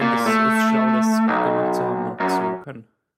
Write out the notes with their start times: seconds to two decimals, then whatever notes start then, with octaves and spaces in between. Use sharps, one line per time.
0.01 A#2
0.26 A3
1.28 B1
2.20 F#2